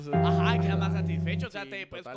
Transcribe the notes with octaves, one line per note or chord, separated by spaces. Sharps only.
F#2 E3 F#3 G4 F5